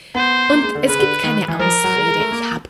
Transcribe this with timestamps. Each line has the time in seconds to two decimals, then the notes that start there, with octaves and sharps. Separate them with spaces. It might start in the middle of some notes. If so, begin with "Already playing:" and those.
0.15 B3 C5
0.52 A#3
0.63 G#3
0.75 D3
0.87 C#3 B4
0.99 D3
1.24 D#3
1.48 E3
1.59 F3 A#4
1.84 F#3
1.96 G#3
2.08 G#3
2.19 A3
2.32 A#3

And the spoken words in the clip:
Und es gibt keine Ausrede, ich habe